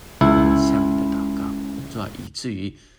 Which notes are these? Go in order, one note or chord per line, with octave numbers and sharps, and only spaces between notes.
C#2 E4